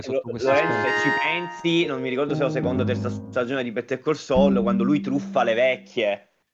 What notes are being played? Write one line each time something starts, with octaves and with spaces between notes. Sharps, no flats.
D#4 F4 G#4
A#5
A#4
D#3
F#2
G#1
G3 F4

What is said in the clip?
Vabbè, lo, Lorenzo, se ci pensi, non mi ricordo se è la seconda o terza stagione di Better Call Saul, quando lui truffa le vecchie,